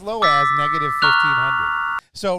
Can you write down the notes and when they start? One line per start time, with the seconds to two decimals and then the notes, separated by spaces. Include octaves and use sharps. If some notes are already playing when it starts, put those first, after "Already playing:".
0.22 D6 E6 A6 B6
1.02 A#5 C#6 F6 F#6 F7